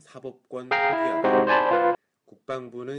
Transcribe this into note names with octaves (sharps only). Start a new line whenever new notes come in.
G#4 F5 G5 A#5 C7
E4
G#3 C4 D#4 F#4 G4 C5
C5 D5 G#5 A5 B5
F4 B4 F5